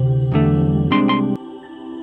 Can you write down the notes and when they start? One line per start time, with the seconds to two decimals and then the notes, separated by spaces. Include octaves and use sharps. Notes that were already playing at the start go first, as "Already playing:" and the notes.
Already playing: D2 C3
0.32 E2 D3 A3
0.90 C2 C3 G#3 D4 C6
1.09 C6